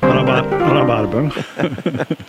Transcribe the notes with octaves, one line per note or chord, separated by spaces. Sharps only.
D3 G3 C4 C5
A#4
G4
F4
D#4
D4